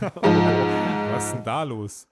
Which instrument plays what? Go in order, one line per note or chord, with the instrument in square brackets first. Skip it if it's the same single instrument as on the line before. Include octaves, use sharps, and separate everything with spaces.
[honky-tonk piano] G#2 F3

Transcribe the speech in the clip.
oh. Was ist denn da los?